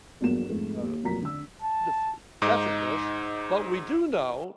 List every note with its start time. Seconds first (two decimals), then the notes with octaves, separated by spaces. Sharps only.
0.21 G1 E2 F#3 A#3 E7
0.49 F2 G#2 A3
0.82 D#2
1.03 F1 A#2 F#3 A#3 A#5 B6
1.22 D3 E6
1.62 A5
2.42 G#2 D#4 D#5 D6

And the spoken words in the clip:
uh, def- definiteness, but we do know